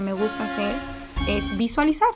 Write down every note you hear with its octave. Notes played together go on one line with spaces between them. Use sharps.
C#4 F4
G1 D2 C#4 G5 C#6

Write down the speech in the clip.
me gusta hacer es visualizar,